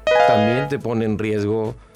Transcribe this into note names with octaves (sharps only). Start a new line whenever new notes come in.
B4 D#5 F5 G#5